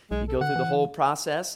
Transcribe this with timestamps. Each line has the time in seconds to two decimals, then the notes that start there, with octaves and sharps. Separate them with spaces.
0.11 B1 G#3
0.28 A4
0.41 D3 F#5
0.56 E3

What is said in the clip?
you go through the whole process.